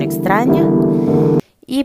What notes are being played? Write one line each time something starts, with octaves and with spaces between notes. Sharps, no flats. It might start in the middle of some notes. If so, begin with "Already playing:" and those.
Already playing: E2 D3 G3 A#3 E4
E2 D3 G3 A#3 E4
E2 D3 G3 A#3 E4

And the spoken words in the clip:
extraña. Y